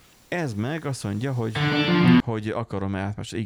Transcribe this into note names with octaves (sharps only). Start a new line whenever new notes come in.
D3
D4
F3
B2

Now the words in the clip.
Ez meg azt mondja, hogy, hogy akarom átmásolni.